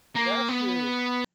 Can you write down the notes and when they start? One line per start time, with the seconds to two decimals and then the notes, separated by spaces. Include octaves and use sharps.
0.15 A#3
0.48 B3